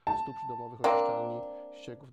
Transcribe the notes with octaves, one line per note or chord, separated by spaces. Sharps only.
A5
A#3 C4 D4